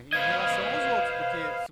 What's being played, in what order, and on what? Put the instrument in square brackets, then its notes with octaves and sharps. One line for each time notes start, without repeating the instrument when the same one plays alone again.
[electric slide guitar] B4 C5 D#5 [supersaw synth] F5 [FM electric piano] G#6